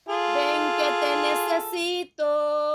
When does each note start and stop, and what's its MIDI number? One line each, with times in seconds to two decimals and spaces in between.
0.08 1.77 65
0.08 1.77 68
0.08 1.77 69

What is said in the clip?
Ven que te necesito